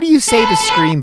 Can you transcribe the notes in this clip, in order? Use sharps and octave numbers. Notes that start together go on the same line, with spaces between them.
A4
B4
A4
A4
B4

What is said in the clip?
do you say the scream